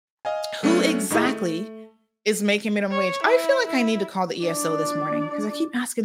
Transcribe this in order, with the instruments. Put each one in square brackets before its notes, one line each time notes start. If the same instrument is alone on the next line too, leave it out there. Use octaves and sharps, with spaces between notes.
[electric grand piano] D#5 F5 G#5
F#3 A3 B3 C#4 D4
A2 D#3 D#4 E4 G4 G#4
A3
[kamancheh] C#5
E4
E4
[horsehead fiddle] D4 D5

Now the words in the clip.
Who exactly is making minimum wage? I feel like I need to call the ESO this morning because I keep asking